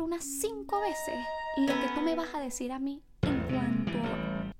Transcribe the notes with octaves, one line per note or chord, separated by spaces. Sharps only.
C#4
D#5 A#5
B3 C#4 B4
A1 E2
C3 G#3
E3 G3
A1 G3